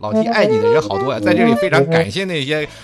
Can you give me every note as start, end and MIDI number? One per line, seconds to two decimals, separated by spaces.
0.10 0.21 57
0.23 0.31 58
0.35 0.46 56
0.47 0.61 69
0.62 0.78 70
0.79 0.87 44
0.91 1.07 67
1.14 1.35 44
1.35 1.53 58
1.55 1.65 74
1.69 1.81 49
1.84 2.01 52